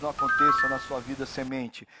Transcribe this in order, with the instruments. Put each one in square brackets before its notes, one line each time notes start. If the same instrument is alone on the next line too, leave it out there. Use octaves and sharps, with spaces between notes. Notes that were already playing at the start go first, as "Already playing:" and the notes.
[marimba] D#6
G6
E6
C#6
A6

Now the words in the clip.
não aconteçam na sua vida semente.